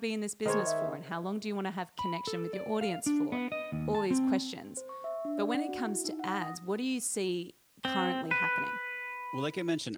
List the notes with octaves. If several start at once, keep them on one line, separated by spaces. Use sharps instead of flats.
D#3 G#4 C5 C#5
E5
B5
A4
D5
F5
D4
B3
D#5
D#2
A5
C4
C5
C#6
E5
D4
D5
F#5
F#4
E4
D#4
F#5
A#6
D#6
C4
B4